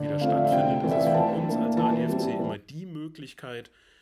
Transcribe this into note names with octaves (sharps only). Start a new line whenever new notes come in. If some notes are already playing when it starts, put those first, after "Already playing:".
Already playing: D3 D5
F3 A3 C4 F5
D5
E5
F5
C3 G5
E3 A3 C4 D5
E5
F5
G5
E3 A5
A#3 D4
E3 A5
G3 C4
E3